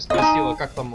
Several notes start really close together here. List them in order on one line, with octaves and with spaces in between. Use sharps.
D#5 F4 G#5 D#4